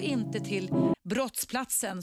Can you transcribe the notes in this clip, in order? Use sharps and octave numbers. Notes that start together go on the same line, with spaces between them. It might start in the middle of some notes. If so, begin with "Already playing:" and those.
Already playing: C#3 E3 G3
C3 F3 G#3 C#4 E4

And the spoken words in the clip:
inte till brottsplatsen